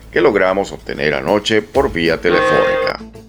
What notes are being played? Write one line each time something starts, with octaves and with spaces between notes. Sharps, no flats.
D#3 C5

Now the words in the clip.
que logramos obtener anoche por vía telefónica.